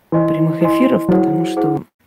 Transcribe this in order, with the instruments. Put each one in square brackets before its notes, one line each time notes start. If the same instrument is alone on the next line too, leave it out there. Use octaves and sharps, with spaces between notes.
[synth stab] E3 [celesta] E4 C5 D#5 G#5 C6
[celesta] E4 C5 D#5 G#5 C6
[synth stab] F#3 [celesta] E4 G#4 C5 F#5
[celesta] E4 G#4 C5 F#5